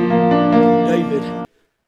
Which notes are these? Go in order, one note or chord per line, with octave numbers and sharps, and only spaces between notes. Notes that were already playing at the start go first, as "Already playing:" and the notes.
Already playing: F3 A#3
A#3
D4
A#3